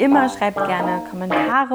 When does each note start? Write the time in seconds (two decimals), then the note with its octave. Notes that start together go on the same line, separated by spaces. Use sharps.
0.12 G2
0.56 D3 G3
0.79 A#3 D#4
1.30 D#3 C#4 D#4 F4 C5 D5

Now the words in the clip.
immer schreibt gerne Kommentare